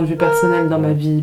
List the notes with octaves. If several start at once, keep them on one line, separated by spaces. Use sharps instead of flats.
A#4
G#2